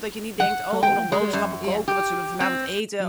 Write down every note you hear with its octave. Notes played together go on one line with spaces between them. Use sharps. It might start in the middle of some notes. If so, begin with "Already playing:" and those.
F#5
G5
G#3
F#2
G4
C4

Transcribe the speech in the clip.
Dat je niet denkt, oh, ik moet nog koken, boodschappen koken. Wat zullen we vanavond eten?